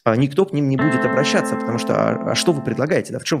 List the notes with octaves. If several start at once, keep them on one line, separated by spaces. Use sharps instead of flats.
A3 C4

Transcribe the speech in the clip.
никто к ним не будет обращаться, потому что а что вы предлагаете, да, в чем